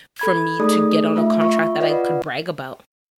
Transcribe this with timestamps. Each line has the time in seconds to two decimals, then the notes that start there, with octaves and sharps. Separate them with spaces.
0.19 A4 B5 G#6
0.60 A3 D#4 G#4 A4 D5 D#6
1.16 A3 F4 E5
1.41 F4 E5 C#6
1.80 F4 B4 D5 D#5 F#5